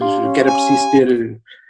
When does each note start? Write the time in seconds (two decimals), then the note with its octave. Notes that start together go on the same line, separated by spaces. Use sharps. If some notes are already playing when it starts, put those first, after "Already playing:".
0.01 D4 G4 F5 C6
0.22 C#4
0.47 G#5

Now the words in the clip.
que era preciso ter